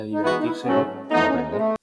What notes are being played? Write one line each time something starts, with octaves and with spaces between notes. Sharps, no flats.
D#4
E3 G#3 B3 E4 F#4
D#4
E4
B3
G#2 F#3 A3 C#4
E3 A3 B3 D#4
C#4
B3
G#3
A3